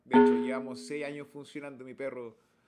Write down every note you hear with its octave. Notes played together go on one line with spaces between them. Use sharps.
B3 G#4